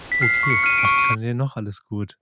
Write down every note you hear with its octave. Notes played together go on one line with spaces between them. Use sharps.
B6
F6 C7
C#6
C#7
F6 D#7
D7
C#6
D#7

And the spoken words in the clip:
okay, was kann der noch alles gut?